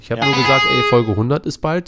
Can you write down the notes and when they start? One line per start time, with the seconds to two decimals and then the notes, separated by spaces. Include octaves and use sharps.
0.22 G#4
0.34 B3
0.45 G#4